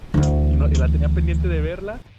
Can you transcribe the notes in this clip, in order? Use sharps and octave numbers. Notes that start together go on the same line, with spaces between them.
D2 E3